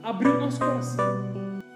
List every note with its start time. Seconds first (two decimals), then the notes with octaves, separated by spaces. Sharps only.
0.25 B2 B4 D5
0.61 B2 C5 D#5
0.99 G3 B4 D5
1.35 G3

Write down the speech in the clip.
Abrir o nosso coração.